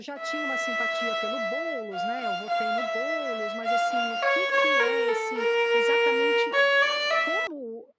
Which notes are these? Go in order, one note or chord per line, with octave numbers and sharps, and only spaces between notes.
E5
F5
F5
F5
E5
F5
F5
C#5
C#5
A#4
A4
A#4
C#5
D5
E5